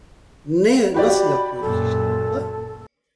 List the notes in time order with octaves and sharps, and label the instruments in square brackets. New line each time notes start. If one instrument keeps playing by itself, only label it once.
[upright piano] F#4 G4 D5 [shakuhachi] B5
[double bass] F#2 A#2 [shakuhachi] A4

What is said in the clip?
Ne, nasıl yapıyoruz iştihatla?